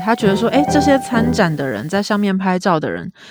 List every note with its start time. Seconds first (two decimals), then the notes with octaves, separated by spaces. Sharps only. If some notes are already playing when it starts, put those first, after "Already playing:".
Already playing: F#5
0.20 D2 C3 D#3 F#3
0.56 F#5
0.67 E2 B2 G3 B3 D4 G5
1.13 E2 B2 G3 B3 D4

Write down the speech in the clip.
他觉得说：“哎，这些参展的人在上面拍照的人，